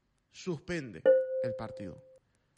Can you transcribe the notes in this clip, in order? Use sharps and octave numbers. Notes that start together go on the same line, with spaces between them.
C5